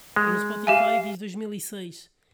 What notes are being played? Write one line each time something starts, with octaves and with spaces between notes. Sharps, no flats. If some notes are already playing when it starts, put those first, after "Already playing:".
G#3
G4 E5 F5 G#5